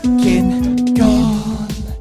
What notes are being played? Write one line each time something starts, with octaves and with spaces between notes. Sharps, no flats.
B3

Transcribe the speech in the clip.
gone.